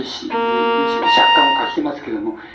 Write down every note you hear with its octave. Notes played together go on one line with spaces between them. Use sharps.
A#3
A#5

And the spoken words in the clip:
借款を貸してますけども、